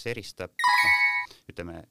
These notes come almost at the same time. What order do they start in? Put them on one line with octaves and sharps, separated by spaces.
A#6 B5 G#5 B6 C#7